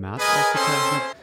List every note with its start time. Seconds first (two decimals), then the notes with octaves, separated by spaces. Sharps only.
0.19 G#4 A#4 B4 D#5 G#5
0.54 C4 C#4 A4 C5 C6